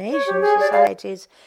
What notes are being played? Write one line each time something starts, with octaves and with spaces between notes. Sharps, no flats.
C#5
G4
G#4
D5
F5